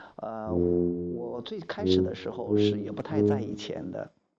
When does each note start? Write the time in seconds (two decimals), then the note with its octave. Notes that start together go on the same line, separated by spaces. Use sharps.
0.49 F2
1.82 F#2
2.48 G#2
3.13 G#2